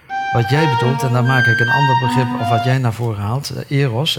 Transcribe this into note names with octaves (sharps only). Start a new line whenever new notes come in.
G5
A#4
A#3
G6
A#5
B3
F5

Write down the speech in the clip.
wat jij bedoelt. En daar maak ik een ander begrip, of wat jij naar voren haalt, eh, eros.